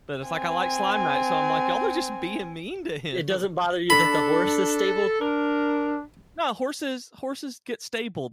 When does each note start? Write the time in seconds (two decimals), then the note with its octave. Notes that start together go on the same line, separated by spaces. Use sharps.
0.27 C4 G#5
3.90 D4 A4 B5
5.21 D4 A#4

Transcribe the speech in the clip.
But it's like I like Slime Knight, so I'm like, y'all are just being mean to him. it doesn't bother you that the horse is stabled. No, horses horses get stabled.